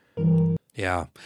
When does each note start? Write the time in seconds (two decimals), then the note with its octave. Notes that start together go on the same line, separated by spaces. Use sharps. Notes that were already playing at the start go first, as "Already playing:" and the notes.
0.17 G2 E3 G3 A#4